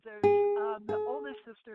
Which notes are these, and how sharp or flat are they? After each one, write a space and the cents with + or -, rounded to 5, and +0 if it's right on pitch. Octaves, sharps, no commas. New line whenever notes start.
G#4 -30
G#4 +40